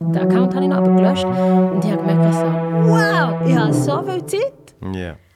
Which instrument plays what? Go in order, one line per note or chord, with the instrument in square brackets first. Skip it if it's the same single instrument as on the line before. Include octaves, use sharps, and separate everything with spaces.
[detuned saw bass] E3
F#3
F#3
F#3
E3
E3
E3
D3
C3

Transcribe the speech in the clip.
den Account habe ich noch, aber gelöscht. Und ich habe gemerkt, so, wow, ich habe so viel Zeit. Ja.